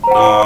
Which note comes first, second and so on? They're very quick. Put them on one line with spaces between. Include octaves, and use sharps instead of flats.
A#5 C5 F#5 D6